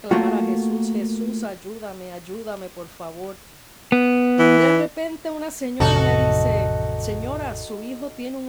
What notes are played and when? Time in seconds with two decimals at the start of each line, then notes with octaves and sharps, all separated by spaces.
0.11 A3 A#3 F4 F#4
3.92 B3
4.39 E3
5.80 A1 F2 C3 D#4 F#4 A4